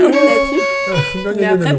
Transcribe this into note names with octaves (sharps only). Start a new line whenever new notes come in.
C#5
C#5
B4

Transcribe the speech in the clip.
là-dessus. Euh, non, Mais non, après, non.